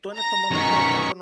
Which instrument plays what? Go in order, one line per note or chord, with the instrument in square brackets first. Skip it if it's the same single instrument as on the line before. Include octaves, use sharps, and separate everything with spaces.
[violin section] A#5 A#6
[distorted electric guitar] F#2 D#3 [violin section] A#5 C#6 B6